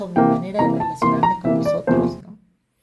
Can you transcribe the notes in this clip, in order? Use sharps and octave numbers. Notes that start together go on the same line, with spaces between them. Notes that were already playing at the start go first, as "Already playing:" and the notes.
C3 E3 A#3 G5
C3 E3 A#3 A#5
A5
C3 E3 A#3 C6
A#5
C3 E3 A#3 E5
D5
E2 C3 F3 A#3 C5